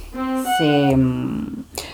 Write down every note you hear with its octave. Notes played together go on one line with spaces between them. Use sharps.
C4
F#5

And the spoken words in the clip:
se, mm,